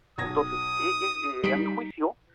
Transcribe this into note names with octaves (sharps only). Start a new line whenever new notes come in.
B1 D#6 G#6 A#6
G3 D#4 B6 D7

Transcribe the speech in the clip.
Entonces, e- es, eh, a mi juicio,